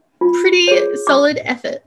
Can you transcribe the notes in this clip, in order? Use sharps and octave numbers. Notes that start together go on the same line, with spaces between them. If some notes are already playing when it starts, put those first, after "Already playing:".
F4
G#4 C#5
D6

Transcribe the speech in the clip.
pretty solid effort.